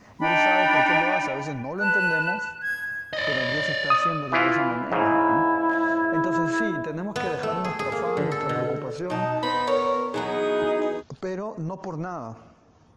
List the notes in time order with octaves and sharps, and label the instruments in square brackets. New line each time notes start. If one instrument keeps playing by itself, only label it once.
[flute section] D4 D#4 G5 B5
B4 A5 F#6
G#6
[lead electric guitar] D5 D#5
[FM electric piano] D#6
[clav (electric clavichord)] E3 E4 F4
[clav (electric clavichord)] G#2 C#3 [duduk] E4
[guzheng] B3
A3
G#4
G#4
A#3
D3
A4
B2
[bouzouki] B2 A5 [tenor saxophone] D#4
[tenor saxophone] B3 [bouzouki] C4 D#4 [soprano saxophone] B5
[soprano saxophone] A#4 [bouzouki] C#5
[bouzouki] E3 F#3 B3 [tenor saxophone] D#4 [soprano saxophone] G#4